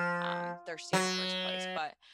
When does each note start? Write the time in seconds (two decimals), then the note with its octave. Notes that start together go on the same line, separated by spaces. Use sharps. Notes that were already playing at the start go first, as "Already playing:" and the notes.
Already playing: F3
0.93 F#3